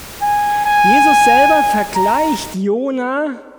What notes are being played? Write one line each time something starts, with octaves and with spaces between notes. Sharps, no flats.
G#5
G#5
A#5